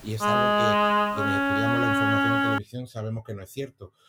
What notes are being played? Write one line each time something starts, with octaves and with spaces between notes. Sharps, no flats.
G#3
C#4